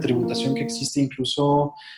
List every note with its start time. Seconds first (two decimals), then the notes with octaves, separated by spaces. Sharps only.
0.05 E3
0.14 F3
0.23 A#3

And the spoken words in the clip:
tributación que existe incluso